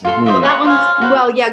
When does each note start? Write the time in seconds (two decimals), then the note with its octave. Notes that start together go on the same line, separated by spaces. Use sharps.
0.05 F4 A4 C6
0.26 C5 C#5 D#5 E5
0.43 B4 C#5 D#5
0.65 C5 F5 G#5
1.01 F#4 B4 C5